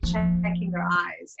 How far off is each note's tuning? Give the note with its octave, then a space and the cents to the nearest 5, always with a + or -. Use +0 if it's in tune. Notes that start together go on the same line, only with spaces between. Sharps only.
F3 +0 A#3 +0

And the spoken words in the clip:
checking their eyes.